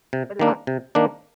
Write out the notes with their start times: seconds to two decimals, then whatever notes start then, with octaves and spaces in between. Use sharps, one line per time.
0.13 C3
0.39 D#3 A#3 D4
0.67 C3
0.95 D#3 A#3 D4